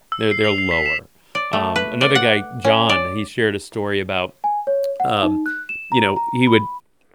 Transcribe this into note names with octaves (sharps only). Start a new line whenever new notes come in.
E6
C7
F7
C7
B6
E7
D5
A3
B4
D5
F#5
C#4
D5
G#5
C#5
F#5
D#4
F#6
E7
A#5
A#5
B5